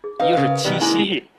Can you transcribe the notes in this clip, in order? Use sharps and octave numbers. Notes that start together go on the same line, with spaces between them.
G#4
D#4 B4 C#5 F5
C#3 A#4 C5 F5
B2 D#3 G3
G#3 A#3 E4 G#5